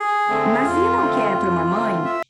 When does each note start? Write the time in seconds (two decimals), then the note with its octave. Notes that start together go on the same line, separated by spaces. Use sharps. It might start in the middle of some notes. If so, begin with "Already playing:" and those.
Already playing: G#4
0.27 D3 A3 C4
0.62 F2 F4
0.98 D3 A3 C4
1.33 F2
1.69 D3 A3 C4
2.05 E5